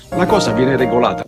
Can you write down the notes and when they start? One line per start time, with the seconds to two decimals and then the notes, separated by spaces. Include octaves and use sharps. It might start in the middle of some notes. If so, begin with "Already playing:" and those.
0.12 A#1 G#2 F3 C#5 F5
0.29 A#4 D#5
0.46 C#5
0.80 C#5 F5